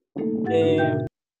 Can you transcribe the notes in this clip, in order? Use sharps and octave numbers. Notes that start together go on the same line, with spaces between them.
A3 A#3 D#4 A4
G#2 E4 G4 F#5 A6
D3 D4 D#4 F#4
B2 A#4 E5 G5 G6